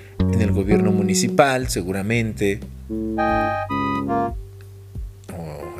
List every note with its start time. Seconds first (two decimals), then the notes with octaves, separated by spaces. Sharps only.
0.20 F#2
0.71 F#3
2.90 A2
3.18 D#5 G5 G#5
3.70 C#2 B5 D#6
4.08 A#3 F4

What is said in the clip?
el gobierno municipal, seguramente. O